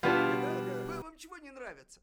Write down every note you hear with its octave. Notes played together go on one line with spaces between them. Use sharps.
B2 G3 B3 D4 F4